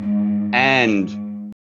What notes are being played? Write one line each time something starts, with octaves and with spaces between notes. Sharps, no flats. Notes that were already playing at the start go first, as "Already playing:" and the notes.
Already playing: G#2
G#2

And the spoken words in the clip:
and